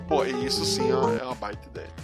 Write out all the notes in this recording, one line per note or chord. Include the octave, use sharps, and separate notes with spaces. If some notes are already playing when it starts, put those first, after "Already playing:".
Already playing: F3
F#3 G4
G#4
G#2
A4
A2 A#4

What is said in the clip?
Pô, e isso sim é uma baita ideia.